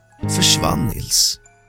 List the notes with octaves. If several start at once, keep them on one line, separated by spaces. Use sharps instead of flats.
G#2 D#3